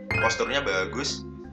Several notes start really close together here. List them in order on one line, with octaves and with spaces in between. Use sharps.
C7 D#7 F6 G6 C#7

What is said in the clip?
posturnya bagus